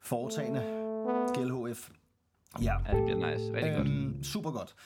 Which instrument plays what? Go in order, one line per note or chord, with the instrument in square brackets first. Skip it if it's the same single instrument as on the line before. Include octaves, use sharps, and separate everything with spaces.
[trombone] A3
[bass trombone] B3
[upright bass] F1
[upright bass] A2 [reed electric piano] G4 A4
[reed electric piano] C#2